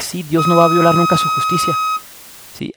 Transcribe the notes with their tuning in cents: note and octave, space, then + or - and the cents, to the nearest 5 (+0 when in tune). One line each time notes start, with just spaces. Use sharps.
D#6 +30